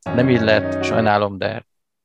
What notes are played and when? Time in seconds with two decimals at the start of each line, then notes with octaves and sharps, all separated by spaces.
0.06 F#2 D#3 F#3 C#4
0.34 C#4
0.63 D#4
0.81 F#4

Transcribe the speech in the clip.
Nem így lett, sajnálom, de